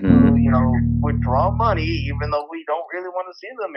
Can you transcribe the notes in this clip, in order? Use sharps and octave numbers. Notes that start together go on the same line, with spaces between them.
D#1 A#3